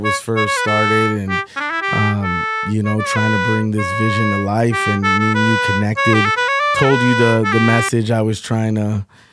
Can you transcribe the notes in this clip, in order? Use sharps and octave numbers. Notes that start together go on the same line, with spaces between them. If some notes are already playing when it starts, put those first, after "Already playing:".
C#5
C#5
C#5
B4
A4
G4
C#4
D4
E4
G4
A4
C#5
D5
C#5
B4
C#5
G4
A4
A4
B4
C#5
G4
A4
B4
C#5
D5
C#5
A4
B4
A4
G4